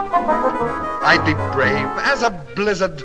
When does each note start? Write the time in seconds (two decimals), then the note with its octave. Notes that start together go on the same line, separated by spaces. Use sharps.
0.11 B4
0.29 B3 E4 G#4 A4
0.41 A4
0.53 B4
0.65 C#4 E4 G#4 C#5
0.83 D#5
1.01 C#4 E4 G#4 C#5
1.12 A4
1.24 A4
1.37 G#3 C#4 F#4 B4
1.49 G#4
1.60 A4
1.72 G#3 C#4 F#4
2.08 B3 E4 G#4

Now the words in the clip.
I'd be brave as a blizzard.